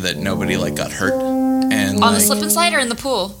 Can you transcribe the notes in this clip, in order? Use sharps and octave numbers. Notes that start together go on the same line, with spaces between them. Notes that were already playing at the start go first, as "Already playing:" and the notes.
D2
C4
G#3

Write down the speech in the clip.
that nobody like got hurt and on like, the slip and slide or in the pool.